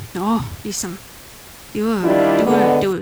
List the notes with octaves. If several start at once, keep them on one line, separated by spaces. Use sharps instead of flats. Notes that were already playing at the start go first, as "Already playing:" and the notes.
D#3 G3 D4 E4 F4
D3 G#3 B3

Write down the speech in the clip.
nå, ligesom, det var, det var, det var